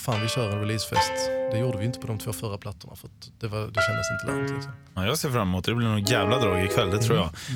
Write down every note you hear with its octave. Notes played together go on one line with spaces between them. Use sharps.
A3 D5
C4 C#4 A4 C5
E5 F6
C#3
D4 G#4 D#5 E5
F4 G4 B4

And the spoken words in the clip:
fan vi kör en releasefest. Det gjorde vi inte på de två förra plattorna för det, var, det kändes inte lönt. Liksom. Ja, jag ser fram emot det. Det blir nog jävla drag ikväll, det tror jag.